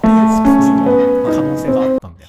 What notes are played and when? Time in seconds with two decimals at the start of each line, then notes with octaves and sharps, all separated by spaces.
0.03 A3
0.45 C#4
0.86 B3
1.26 D#4
1.68 C4